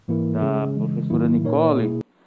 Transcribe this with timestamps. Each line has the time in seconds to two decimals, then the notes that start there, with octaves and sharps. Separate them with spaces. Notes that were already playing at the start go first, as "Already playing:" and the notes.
0.08 G#2 E3 A#3 E4 A#4
0.42 C#3 G#3 C#4 G#4
0.76 C#3 E3 G#3
1.10 G#2 D#3 F#3 A#3 E4
1.44 A#2 A#3 D#4 A#4 C#5
1.78 B2 A#3 E4 G#4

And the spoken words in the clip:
da professora Nicole